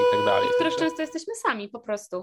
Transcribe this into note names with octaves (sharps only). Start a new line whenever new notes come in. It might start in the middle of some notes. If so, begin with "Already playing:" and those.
Already playing: B4